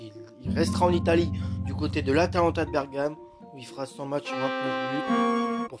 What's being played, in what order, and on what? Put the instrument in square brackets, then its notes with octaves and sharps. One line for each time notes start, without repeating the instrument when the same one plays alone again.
[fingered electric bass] D#1 F#2 G3 A#3
[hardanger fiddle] C4 G4
[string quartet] A#3 C#6